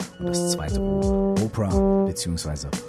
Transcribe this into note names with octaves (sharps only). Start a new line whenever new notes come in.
F3
G3
G3